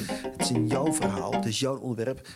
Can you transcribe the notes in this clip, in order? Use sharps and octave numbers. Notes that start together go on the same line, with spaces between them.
G#3 C4
C3
F3 A#3 C#4 G#4
D#2
C#3 F3 C4
D#3
G3 C#4 F4 A#4
C3
G3 A#3 F4 G#4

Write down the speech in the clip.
het is in jouw verhaal, het is jouw onderwerp...